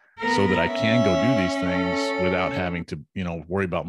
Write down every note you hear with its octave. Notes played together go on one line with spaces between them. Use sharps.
B3 A#4
C#4 E5
A4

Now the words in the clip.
so that I can go do these things without having to, you know, worry about